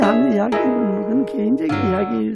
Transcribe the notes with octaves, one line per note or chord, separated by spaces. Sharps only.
D4 G#4 C#5 E5
E4 G#4 A#4 D#5 E5 A#5
D3 F#3 F5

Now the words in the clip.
하는 이야기는 뭐 그건 개인적인 네. 이야기일